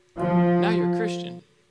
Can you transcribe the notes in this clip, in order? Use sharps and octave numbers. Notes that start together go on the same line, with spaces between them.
F3